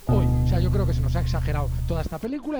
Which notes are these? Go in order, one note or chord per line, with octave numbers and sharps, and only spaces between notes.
D1 G#1 B2